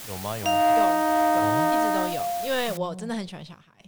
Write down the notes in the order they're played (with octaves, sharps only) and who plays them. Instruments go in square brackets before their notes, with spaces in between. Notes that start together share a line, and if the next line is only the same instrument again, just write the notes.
[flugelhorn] D#4 [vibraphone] F5